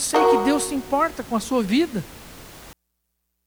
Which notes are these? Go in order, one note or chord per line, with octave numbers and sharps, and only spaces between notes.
F#4 A#4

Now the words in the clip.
sei que Deus se importa com a sua vida?